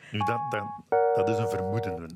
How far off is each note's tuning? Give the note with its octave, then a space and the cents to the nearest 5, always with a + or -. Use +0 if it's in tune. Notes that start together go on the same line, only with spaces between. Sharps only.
G#5 +0 C#6 +0
A#4 +0 D5 -40 F#5 +0